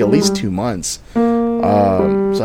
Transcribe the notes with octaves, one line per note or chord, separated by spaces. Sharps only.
G3
G#3
G3
A#3
G3